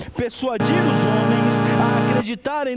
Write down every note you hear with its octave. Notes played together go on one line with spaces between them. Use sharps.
A#2 D3 G#3